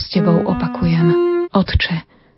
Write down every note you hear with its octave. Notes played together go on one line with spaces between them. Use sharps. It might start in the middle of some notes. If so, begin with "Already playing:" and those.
G#3
B3
F4